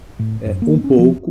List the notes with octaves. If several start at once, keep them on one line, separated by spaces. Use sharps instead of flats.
A2
F#2
A#3
C#4
F3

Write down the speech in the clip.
é, um pouco